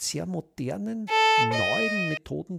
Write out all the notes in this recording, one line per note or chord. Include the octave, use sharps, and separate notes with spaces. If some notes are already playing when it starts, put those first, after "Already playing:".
A4
D#5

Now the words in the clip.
sehr modernen, neuen Methoden